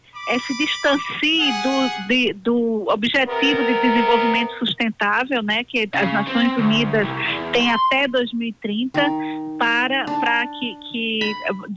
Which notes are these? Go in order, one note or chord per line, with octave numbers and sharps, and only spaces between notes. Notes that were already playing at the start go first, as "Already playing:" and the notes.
B5 D6
G4 G#4 F#5
C3 B3 A#4
C#3
C4
D2
C2
E2
C6
D#3
D4
B5